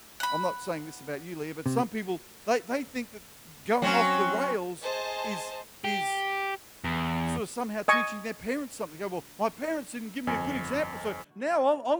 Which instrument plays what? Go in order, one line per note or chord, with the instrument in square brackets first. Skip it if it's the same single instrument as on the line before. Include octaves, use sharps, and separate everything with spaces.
[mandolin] F#5 B5
[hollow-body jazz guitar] C3
[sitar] F#3 C4 C#4
[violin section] G#4 C5 D#5 A5
[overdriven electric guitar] G4
E2
[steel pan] D#5 G#5 C#6
[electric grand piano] G1 F2 G#5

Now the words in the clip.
I'm not saying this about you, Leah, but some people, they, they think that going off the rails is, is sort of somehow teaching their parents something. They go, well, my parents didn't give me a good example, so now I'm, I'm